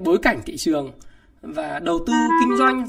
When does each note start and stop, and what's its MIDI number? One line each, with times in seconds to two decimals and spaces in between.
2.10 2.27 63
2.28 2.44 64
2.49 2.71 67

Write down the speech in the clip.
bối cảnh thị trường và đầu tư kinh doanh